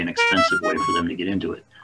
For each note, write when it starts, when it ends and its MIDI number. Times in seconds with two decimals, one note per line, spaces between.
0.17 0.33 70
0.36 0.49 76
0.49 0.58 89
0.63 0.72 75
0.76 0.98 85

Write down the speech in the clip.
inexpensive way for them to get into it.